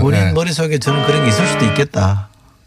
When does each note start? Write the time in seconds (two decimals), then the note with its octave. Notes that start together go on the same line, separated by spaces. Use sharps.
0.86 F3 G#3 A#3 B3 D6 G7
1.39 D3 D4 F6 B6 D#7